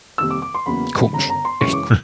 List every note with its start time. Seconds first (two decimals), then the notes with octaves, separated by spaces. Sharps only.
0.18 F2 C3 D#3 G3 A#3 E6
0.30 D6
0.42 D6
0.55 C6
0.66 E2 C#3 F#3 A#3 B5
1.13 G1 F#2 C#3 A#5
1.30 A#5
1.45 C6
1.61 F#2 C#3 E3 G#3 C#6
1.73 D6